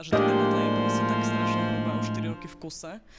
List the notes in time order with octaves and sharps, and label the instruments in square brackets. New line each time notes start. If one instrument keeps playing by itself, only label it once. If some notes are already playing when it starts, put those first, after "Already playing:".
[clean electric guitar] A2 G#3 [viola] F3 C5 [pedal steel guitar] A#3 [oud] D4 G4 D#5